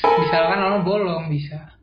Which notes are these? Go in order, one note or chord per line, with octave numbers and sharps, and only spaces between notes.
A4 A#4 G#5 B5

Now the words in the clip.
misalkan orang bolong bisa.